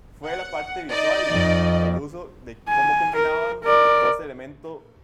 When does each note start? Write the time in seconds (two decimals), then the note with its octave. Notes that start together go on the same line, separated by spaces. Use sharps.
0.25 F#5
0.91 D#4 D5 D#5
1.31 F2
2.68 G#5
3.15 A#4
3.63 A#4 D5